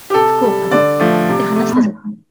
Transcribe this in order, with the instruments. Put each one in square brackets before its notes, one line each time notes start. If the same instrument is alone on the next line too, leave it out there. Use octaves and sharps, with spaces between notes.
[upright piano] G4
C3 A4
G3
D3 D5
F3 A3
C3
A3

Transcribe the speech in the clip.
福岡で。で話したじゃない